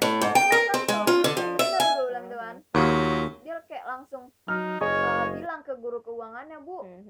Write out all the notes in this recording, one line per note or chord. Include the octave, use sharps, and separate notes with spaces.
A2
G#2
G5
A#4
C4
G#3
F4
D3
F3
E5
G#5
D#2 A#2 F3 F#3
F#3 D#4 F6
F#1 G#4 C#5 D#5